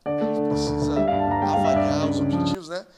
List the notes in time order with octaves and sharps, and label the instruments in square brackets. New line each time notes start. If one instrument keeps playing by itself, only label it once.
[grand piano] D3 D5
A3
D3
D2
D2
D2
G3 E5
F5
G2
A5
G2 A#5
G3 G5
F5
G3
E5
G2 D5
C#2
C#3
C#3
F3